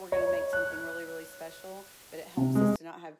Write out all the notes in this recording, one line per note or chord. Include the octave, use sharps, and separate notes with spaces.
C#5
F#6
C3
G#3